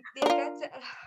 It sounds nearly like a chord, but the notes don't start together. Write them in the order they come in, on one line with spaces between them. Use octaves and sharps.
D4 A#4 F4